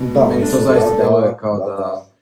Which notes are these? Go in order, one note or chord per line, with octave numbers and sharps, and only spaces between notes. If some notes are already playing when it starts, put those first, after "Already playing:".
Already playing: B2
A3
D4
A4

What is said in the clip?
Da, Meni to su, zaista da, deluje da, kao da, da, da.